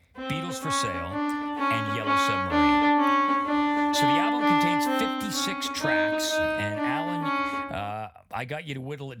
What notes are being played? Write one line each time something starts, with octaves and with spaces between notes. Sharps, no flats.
C4
C#4
D4
C#4
C#4
D4
C#4
D4
D4
D4
C4
C#4
D#4
D#4
D4
C#4